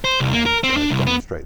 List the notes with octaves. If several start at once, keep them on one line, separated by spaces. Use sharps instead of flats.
C5
C2
A#3
A#4
C4
D4
C2
B3